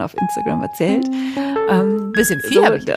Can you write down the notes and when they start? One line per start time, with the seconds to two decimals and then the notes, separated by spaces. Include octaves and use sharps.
0.18 G#5
0.89 C4
1.37 C#4
1.56 A4
2.15 G#6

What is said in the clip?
auf Instagram erzählt. Ähm, bisschen viel so, habe ich